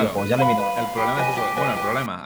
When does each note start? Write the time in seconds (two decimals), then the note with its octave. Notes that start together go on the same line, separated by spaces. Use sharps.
0.18 B4
0.38 F5 B5
0.58 B4
0.77 F5 B5
0.97 G4
1.16 B4 D#5 G#5
1.37 G4
1.57 B4 D#5 G#5
1.76 G4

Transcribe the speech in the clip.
videojuegos. Ya lo he mirado. El problema es eso. Bueno, el problema,